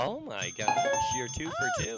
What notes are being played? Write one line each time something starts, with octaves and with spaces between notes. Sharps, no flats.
G#5
F5
C#5
A5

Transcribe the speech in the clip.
Oh my gosh, you're two Oh, for two.